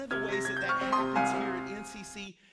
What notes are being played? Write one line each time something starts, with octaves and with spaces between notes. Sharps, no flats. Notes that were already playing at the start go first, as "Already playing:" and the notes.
C3 F6 G#6
C3 A#6
C3 G#6
G6
C4
C#6 F6
C4
C6 D#6
C3
C2 F5 G#5
C3